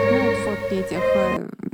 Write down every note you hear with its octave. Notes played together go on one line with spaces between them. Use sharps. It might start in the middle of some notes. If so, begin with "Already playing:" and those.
Already playing: G#2 G3 C#4 A#4 C#5
D#2 D#3 G3 C5 D#5